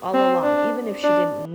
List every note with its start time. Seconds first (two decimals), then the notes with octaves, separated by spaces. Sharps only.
0.14 C4
0.44 D4
1.04 D4